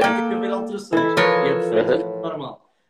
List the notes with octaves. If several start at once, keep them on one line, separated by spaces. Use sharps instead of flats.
A#3 A4 G5
E3 E4 A4
F3 F4 A#4 B4 C#5
A2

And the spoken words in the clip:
vai ter que haver alterações. E é perfeitamente uhum. normal.